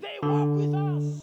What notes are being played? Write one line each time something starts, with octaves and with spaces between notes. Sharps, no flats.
D3